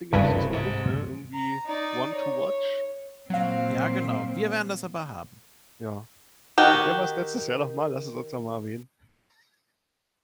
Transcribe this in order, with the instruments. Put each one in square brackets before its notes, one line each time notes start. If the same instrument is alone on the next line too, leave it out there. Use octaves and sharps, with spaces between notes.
[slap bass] D1 C2 C#3 [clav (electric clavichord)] G2 B4 G#5
[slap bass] G#2 C3
[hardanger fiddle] A#5
D#4 D5
C#5
[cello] A#2 C4 [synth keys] F#3 F5
[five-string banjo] D#3 F#4 G4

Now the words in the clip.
den gab es diesmal nicht, ne? Irgendwie One to Watch. Ja, genau. Wir werden das aber haben. Ja. Und wer war es letztes Jahr nochmal? Lass es uns noch mal erwähnen.